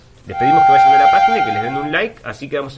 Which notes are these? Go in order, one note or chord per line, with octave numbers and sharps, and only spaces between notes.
F5 G5